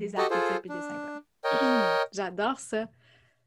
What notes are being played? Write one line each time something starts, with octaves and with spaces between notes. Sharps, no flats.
F#4 G4 A4 D#5
F4 G#4 A4 C5
D4
A#4 C#5 D#5 G5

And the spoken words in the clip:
des archétypes et des symboles. J'adore ça